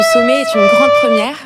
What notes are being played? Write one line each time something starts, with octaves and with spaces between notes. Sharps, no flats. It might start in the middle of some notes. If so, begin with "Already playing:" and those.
Already playing: E5
D5